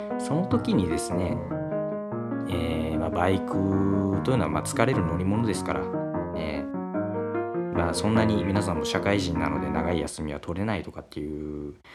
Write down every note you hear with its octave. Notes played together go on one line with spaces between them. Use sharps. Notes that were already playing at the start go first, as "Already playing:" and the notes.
Already playing: G#3
B3
B2
B1
A#3
F4
F2
F#1
D#3
G#3
G#3
A#2
C#4
A#2
D#3
G#2
G#3
B3
D#3
D#2
G#3
D#2
F#2
G#1
C#3
G#1
C#3
F#2
F#3
A#3
D#3
F2
G#3
C#4
F#3
G#2
A#3
F4
F3
F2
A#3
F2
F3
F2
A#3
F2
C#3
F#2
F#3
B3